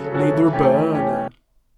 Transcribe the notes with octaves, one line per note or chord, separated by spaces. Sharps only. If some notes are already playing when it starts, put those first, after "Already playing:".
Already playing: C#3 F#3 C#4 F#4 A4
F#3 C#4 F#4 A4
E3
A3 C#4 G4
E3
A3 C#4 G4